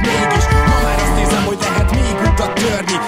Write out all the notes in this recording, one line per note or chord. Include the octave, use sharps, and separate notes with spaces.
D3 A#4
A4
G#4
A4
D3
F#2
F#2
G3
E4
E3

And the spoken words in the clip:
mégis. Ma már azt nézem, hogy lehet még utat törni.